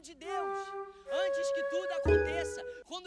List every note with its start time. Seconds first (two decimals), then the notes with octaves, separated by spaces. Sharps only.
0.24 G4
1.07 C#5
2.05 D#2 G#4 B4